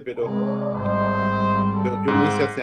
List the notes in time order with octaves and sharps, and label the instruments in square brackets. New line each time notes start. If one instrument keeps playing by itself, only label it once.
[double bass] C3 G#3
[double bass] G#1 G3 [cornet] C5
[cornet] A4
[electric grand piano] G#2 [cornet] C4